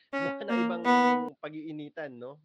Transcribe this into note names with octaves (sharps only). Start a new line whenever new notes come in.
C#4
A#3
B3